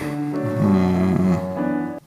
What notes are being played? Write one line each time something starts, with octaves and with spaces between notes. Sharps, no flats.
D3
F#3 A3 D4
B2
A3 E4
F#2
E3 B3 D4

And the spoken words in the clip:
Eh,